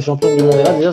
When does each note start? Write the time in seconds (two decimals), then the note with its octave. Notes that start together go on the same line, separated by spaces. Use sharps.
0.22 A4
0.39 D2
0.52 C#4
0.65 B2